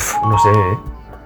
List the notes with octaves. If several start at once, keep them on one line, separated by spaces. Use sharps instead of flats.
G#5
C#6
A#5
C#6